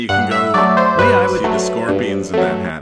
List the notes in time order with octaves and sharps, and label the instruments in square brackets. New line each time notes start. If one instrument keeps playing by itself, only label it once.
[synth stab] G2 F#5
E5
F#3 A3 D5
C5
G2 B4
F#3 A3
G2
F#3 A3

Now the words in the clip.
you can go Well, yeah, I would. see the scorpions in that hat,